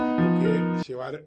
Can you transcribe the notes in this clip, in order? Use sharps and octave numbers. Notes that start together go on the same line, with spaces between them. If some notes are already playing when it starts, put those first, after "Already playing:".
Already playing: B3 D#4
F3
A#4